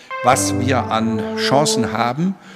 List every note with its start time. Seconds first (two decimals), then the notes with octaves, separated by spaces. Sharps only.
0.11 C5
0.32 G2
0.77 A3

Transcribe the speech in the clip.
was wir an Chancen haben.